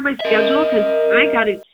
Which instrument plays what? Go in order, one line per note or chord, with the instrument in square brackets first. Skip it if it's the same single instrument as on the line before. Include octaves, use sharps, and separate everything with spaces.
[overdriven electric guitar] A#4 E5 [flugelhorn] D#5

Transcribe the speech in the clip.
my schedule because I got to